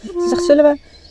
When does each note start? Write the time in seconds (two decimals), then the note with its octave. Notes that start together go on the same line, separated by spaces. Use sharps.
0.03 A3
0.08 G4
0.13 F4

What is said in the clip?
Ze zegt, zullen we